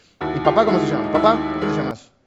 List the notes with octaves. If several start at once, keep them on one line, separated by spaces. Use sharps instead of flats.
D#2 E4 F#4
F4 G4
D#3 G#3 E4 F#4
E4
D#4
D#2 E4
D#3 G#3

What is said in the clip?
¿Y papá cómo se llama? Papá, ¿cómo te llamas?